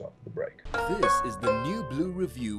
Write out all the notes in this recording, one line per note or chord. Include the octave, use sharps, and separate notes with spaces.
A#3 A#4
B3 C#5 C#6
G3 C5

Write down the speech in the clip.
after the break. This is the New Blue Review